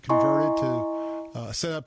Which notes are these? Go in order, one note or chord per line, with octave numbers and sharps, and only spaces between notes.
E4 D#5 G#5 A#5 C6 C#6